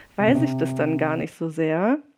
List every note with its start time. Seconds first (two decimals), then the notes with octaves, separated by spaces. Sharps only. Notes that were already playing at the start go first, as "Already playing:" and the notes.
0.20 C3
0.27 B2
0.35 C3